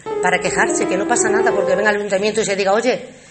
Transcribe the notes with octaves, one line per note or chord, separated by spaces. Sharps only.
A4
G#4
G4
F4
D#4
E4
G4
F#4
G4
A4
C5
C#5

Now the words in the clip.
para quejarse, que no pasa nada porque venga el ayuntamiento y se diga, oye,